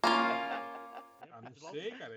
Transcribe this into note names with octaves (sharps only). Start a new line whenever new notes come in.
A#3 C#4 F4